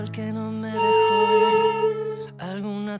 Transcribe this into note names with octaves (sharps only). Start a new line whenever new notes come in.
A4 A#5